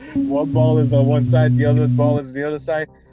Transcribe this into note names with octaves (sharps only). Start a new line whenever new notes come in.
C#4
B2
B2
B2
B2
C#4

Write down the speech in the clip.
one ball is on one side, the other ball is the other side.